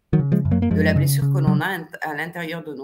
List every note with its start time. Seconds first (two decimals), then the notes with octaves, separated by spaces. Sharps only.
0.13 D#3 F#3
0.20 C#3
0.32 F3 G#3
0.45 F#2
0.51 F#3 A#3
0.62 A#3
0.71 F#2 F3 G#3
0.96 C#3
1.22 C#3
1.47 C#3 F#3